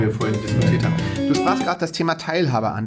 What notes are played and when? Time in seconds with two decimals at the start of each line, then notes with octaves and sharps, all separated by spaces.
0.21 G3
0.34 C5
0.48 G#2
0.61 E3
0.83 E3
0.98 G2
1.16 C#4
1.35 F#4
1.47 C4
1.60 G5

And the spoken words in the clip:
wir vorhin diskutiert ja, genau. haben. Du sprachst gerade das Thema Teilhabe an.